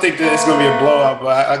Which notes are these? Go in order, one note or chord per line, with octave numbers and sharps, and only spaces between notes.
A3 A#3 B4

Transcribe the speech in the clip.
think that it's gonna be a blowout, but I, I